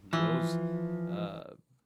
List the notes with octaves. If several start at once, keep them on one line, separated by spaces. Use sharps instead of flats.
E3 F3